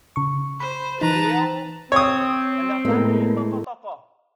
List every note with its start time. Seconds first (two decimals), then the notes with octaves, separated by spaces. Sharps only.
0.16 C#3 C#6
0.60 C5 B5
1.01 E3 D#4 B4 A5 A#5
1.92 C4 C#5 D#6
2.85 A2 G#3 A3 B3 A#4